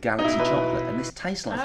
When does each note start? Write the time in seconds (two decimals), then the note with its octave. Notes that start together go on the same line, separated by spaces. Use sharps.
0.19 D#4
0.24 B2 E4
0.39 B2 B4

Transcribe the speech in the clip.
Galaxy chocolate, and this tastes like Oh.